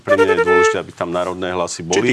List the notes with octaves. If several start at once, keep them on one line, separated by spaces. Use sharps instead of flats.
D5
A#4
A4
A#4
A4